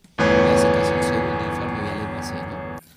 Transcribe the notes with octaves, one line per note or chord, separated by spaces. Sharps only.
G1 E2 A2 B4 C#5 G#5